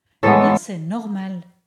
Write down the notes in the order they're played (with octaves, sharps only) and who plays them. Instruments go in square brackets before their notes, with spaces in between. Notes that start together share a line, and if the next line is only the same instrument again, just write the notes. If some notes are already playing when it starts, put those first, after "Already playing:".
[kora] A2 E3 G#3 B3 A4